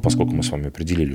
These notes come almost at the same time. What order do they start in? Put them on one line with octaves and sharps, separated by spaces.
B2 D4 B3